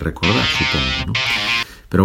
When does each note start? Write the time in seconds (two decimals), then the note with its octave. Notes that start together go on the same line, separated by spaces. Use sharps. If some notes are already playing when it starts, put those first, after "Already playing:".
0.24 A#2
0.31 C3
0.43 D#3
0.55 C3
1.16 C3
1.26 A#2
1.36 G#2
1.46 A#2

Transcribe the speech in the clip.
recordar, supongo. ¿no? Pero